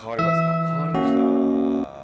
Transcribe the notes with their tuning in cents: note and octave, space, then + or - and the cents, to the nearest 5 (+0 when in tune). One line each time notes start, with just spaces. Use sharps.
E3 +0 E5 +0 E6 -25
A#3 +0 C#4 +0 F#4 +15